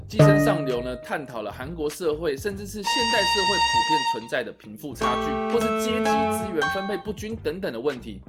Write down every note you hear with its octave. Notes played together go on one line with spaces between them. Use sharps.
D3 D#5
A#5
A3 G4 C#6
E5
E5 G#5
G5 C#6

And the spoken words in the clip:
《寄生上流》呢，探讨了韩国社会甚至是现代社会普遍存在的贫富差距，或是阶级资源分配不均等等的问题。